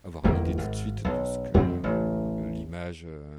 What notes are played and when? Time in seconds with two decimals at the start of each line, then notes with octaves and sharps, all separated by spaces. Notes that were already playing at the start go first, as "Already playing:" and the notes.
0.24 G1 E2 D#3 A#3
0.58 G#1
1.04 B1
1.54 F2 F#3 G3 C4
1.84 A1